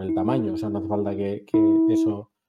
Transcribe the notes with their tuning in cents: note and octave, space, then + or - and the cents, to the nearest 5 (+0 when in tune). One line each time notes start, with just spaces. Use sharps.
E4 -30
E4 -25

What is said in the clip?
el tamaño. O sea, no hace falta que eso